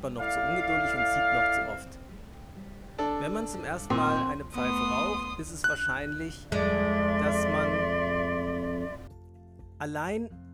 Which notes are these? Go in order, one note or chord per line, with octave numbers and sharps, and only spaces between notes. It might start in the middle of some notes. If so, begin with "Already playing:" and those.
E4 A4 D5 F5
D4 A4
A#2 C4
A3 B3 C6 D#6
F#6
F2 G#3 D5 E5 C6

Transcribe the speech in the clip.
man noch zu ungeduldig und zieht noch zu oft. Wenn man zum ersten Mal eine Pfeife raucht, ist es wahrscheinlich, dass man allein